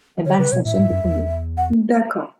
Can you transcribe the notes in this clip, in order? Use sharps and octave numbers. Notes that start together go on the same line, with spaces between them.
E3
D3 C#5
C#3 B4
B2 C#5
A2 E5
G#2
F#2
E2
F#5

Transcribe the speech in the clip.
eh ben, elle fonctionne beaucoup mieux. D'accord.